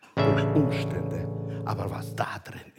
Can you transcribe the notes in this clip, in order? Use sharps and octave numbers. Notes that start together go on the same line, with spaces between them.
A1 C#3 D4 E5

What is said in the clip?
durch Umstände. Aber was da drin